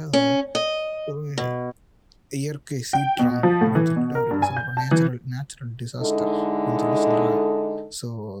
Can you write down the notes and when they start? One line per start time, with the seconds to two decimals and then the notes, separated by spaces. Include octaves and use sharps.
0.13 C#4
0.55 D#5
1.38 B2
2.93 G5
3.19 B2
3.43 F3
3.61 A2
3.75 E3
3.96 B2
4.15 A#4
4.31 G2
4.42 G#5
4.57 G6
4.77 A5
4.91 E3
6.00 D3 G#3 D#4 E4 A4